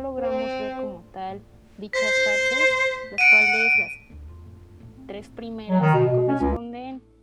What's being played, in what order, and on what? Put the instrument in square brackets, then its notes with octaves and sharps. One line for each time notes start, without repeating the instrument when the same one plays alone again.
[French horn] C4
[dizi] C5 [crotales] B6
[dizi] F#5 [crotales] D7 D#7
[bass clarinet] F#3
D#3
B2
B2
C#4
C#2